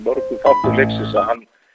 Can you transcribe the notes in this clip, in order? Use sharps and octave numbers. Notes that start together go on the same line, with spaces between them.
C5
B5
A1
D#6